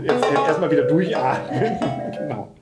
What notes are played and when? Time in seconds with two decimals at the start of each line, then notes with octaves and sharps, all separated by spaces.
0.09 B3
0.23 C4
0.36 C#4
0.49 D4 A#4
0.65 B4
0.81 B4 C#5
1.06 E5
1.15 D#4 C#5 D#5
1.32 D5 E5
1.49 E5 F#5
1.59 F5
1.66 E5 F#5
1.82 E4 F5 G5
1.99 D5 E5
2.16 C5 D5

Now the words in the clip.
Jetzt äh, erstmal wieder durchatmen. genau.